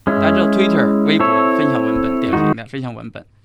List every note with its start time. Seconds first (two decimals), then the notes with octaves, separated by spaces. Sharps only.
0.07 G#3 C#4 E4
1.20 C4 E4 A4 C#5
2.33 D#3 G#3 D#4 F#4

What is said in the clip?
大家知道 Twitter、微博分享文本，典型的分享文本，